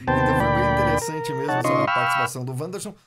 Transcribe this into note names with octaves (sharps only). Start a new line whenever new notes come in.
D#2 C3 B3 C5 G5 A5
D2 A#2 D5 G5 B5
A#4
D#4 C#5 F#5 A5
C#3 D#4 F4 D#5 C6 C#6
F5 G5 B5 C#6 E6 F6